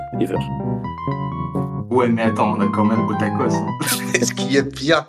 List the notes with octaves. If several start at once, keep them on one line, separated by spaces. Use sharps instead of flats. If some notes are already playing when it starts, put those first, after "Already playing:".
Already playing: C#2 F5
B2 G3
C#2 A#5
B2 G3
E2 B5
C6
C#3 F#3 B5
E2 C#6
C#3 F#3
G#2
F3 A#3
G#2 C#6
C6
F3 A#3
C6
G#2 C6
B5
E3 G3 C6
G5
G#2
G#5
E3 G3 A5
A#5
B2 B5
G3 B3
B2
G3 B3
C2